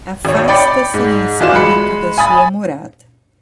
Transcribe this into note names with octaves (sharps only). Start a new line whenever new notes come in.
G#1 C#5
D5 G5 B5 A6 C#7
G#2
G1 E3 F4 F#4 D5 E7
G#3 B5 C#7
G#5 B5 D#6 A6